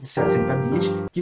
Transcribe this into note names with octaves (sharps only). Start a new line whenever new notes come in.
G2 F3 G4 A#4
G2 F3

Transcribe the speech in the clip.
de 60 dias que